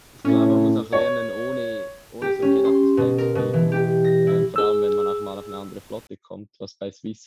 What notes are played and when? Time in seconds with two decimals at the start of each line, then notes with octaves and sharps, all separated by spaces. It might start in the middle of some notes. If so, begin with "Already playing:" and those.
0.25 A2 C#4
0.93 C#5
2.22 G4
2.42 C#4
2.65 C6
2.97 B2
3.18 A#4
3.35 B2
3.53 E3
3.72 G4
4.04 A#6
4.27 E4
4.56 G#4 E6